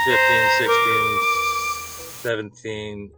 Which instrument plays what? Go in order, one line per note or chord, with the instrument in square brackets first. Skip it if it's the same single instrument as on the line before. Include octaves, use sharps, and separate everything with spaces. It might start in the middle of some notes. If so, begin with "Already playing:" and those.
Already playing: [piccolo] A#5
[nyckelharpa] C5
[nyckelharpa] A#4 [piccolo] D6